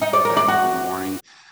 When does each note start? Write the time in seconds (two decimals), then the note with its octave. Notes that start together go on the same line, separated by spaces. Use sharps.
0.02 D#4
0.13 D5
0.25 A#4
0.37 D5
0.48 F#4